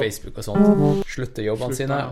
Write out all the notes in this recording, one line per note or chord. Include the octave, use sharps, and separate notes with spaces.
G3 G#3
D3